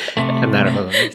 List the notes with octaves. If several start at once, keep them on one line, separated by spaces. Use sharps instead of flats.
C3 A3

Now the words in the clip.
え。なるほどね。